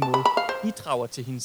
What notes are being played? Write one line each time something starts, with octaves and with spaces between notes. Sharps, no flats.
A5
B5
B5
F5
C5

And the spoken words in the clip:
måde bidrager til hendes